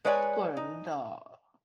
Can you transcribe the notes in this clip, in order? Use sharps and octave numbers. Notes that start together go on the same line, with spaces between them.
G#3 B4 C#5 D5 F5 G#5
D#4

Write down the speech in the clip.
个人的